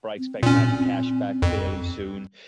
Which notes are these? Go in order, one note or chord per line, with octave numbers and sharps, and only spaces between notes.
C4
A#2 C#4
F2